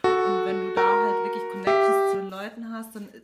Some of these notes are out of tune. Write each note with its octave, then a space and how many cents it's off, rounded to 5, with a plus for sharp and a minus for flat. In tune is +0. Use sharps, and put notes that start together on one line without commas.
F#4 +0 A4 +0
F#4 +0 A#4 +0
G4 +0 E5 +15